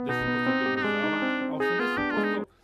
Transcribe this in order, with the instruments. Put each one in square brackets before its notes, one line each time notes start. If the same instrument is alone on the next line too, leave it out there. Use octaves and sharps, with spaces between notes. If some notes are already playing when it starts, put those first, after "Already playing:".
Already playing: [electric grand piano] B3
[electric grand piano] B2 [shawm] D#4
[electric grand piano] B3
C4
G4
[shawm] D#4
[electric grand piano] G#3 [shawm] D4
[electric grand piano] D#4
C4
C4
[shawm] D#4 [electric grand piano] G#4
[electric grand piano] B3 [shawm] F4
[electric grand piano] D4 [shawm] G4
[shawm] F4
[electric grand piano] G#3
[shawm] D#4